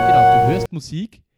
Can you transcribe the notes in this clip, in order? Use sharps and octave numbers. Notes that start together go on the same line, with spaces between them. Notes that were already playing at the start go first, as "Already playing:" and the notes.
Already playing: A#2 F#3 A#3 C#5 F#5